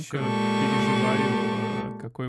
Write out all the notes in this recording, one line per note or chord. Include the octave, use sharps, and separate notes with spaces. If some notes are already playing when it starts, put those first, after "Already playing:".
A#2 G#3 G4 A4 C#6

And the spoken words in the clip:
еще да. переживаю, э, какой